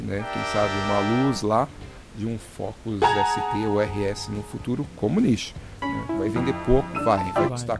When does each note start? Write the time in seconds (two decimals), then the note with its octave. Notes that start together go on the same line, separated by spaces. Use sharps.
0.20 D4 G4 A#4 D5 E5 G5
3.02 G#4 F#5 A5 A#5 G#6
5.82 C#4 B5
6.09 E4
6.36 F2
6.95 D4 E6 D#7
7.18 A5
7.36 E4 F4 D5 E5 G5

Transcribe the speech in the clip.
né? Quem sabe uma luz lá de um Focus ST ou RS no futuro como nicho. Né? Vai vender pouco, vai. Vai, vai. custar